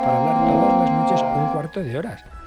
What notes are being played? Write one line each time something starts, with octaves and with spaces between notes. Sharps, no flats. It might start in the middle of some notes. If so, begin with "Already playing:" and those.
Already playing: A#3 C4
A2 E3
C3 D#3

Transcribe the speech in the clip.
para hablar todas las noches un cuarto de horas,